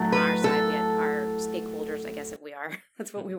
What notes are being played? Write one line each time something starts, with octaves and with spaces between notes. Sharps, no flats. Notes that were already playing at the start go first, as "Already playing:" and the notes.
Already playing: A2 F#3 A3
B4
A4